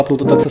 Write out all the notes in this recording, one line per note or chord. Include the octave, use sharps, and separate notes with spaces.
C3 G3 A#3 D#4 A#4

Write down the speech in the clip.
to tak se